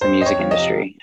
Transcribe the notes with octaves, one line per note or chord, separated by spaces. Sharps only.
F2 C5
F2 D#5
C#5
F3
D#5
C3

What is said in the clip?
the music industry